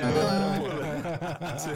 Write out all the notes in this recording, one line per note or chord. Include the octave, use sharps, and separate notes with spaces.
B2
F#2
D#3
G#3
G3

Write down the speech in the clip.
É, a galera pula.